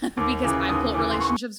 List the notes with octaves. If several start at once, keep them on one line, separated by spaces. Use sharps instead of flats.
D#2 D6
C#3 E3 D6
D#2 D#6
C#3 E3 D6
C6
C#6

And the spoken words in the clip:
because I've built relationships